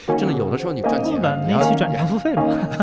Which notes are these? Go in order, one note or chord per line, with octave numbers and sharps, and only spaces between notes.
D#3 A#3 C#4 F#4
G#4
C5
D#3 A#3 C#4 D#5
F5
D#3 A#3 C#4 F5
D#3 A#3 C#4 D#5